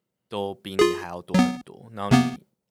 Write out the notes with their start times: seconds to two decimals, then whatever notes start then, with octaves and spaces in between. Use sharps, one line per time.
0.79 F4 G#4
1.34 F#3 B3
2.11 C3 A#3 B3